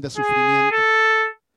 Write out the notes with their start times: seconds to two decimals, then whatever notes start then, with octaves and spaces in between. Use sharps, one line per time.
0.17 G#4
0.71 A4